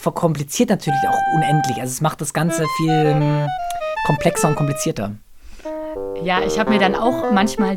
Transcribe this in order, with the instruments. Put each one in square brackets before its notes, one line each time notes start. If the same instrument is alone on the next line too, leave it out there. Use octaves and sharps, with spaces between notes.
[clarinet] G5
[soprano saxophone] E4
C6
F#5
C4
D4
F#5
F5
D#5
A5
D5
A4
D#5
[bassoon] D#4
G2
D#2
C3
C#2
E4
B3
C3
A4